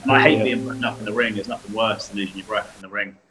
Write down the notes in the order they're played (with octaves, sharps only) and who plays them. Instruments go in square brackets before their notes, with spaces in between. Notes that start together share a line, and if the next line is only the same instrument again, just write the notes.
[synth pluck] A#2 C4 G4